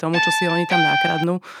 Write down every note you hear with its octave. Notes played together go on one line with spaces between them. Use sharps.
A5
G5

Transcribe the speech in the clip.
tomu, čo si oni tam nakradnú.